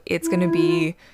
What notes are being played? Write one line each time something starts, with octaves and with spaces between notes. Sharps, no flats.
E4
F4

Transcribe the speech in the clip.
It's going to be,